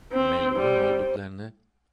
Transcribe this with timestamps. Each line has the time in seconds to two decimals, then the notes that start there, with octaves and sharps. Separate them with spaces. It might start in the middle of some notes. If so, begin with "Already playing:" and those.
0.12 C4 C5
0.56 G3